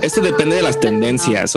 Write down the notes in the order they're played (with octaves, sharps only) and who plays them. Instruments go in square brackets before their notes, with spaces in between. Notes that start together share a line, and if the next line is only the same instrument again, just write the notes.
[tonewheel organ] A4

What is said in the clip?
eso depende de las tendencias.